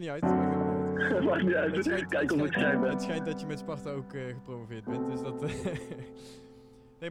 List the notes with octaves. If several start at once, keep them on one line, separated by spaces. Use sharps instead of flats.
F#2 D3 A3 C4 F#4
C3 G3 B3
B2 A3 C4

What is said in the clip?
niet uit. Maakt helemaal niet uit. Maakt niet uit. Het schijnt- Kijk het of ik schijnt- scherp ben. Het schijnt dat je met Sparta ook eh, gepromoveerd bent. Dus dat. nee,